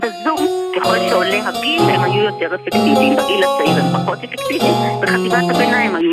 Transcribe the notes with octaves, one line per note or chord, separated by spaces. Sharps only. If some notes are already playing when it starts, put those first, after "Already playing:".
Already playing: F4 F5
F#4 F#5
A#2 F#3 A#3 F4 F5
E4 E5
B3 B4
A#3 A#4
C2 B2 G#3 G#4
A1 G#2 E3 A#3 A#4
C4 C5
C#4 C#5
C#4 C#5
F2 C3 D#3 B3 B4
C#5
C5
B4
B2 G#3 A#3 B3 A#4
F#3 F#4
F3 F4
A2 E3 G#3 B3 D4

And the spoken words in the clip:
בזום, ככל שעולה הגיל, הם היו יותר אפקטיביים. בגיל הצעיר הם פחות אפקטיביים, בחטיבת הביניים היו